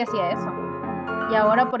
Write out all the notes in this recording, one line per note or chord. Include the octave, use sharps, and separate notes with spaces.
C#3 C6 D#6
F2
C#3
F2
A3 C#6 F6
D#6 F#6
D#2
C6 D#6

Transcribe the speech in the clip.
hacía eso. Y ahora, por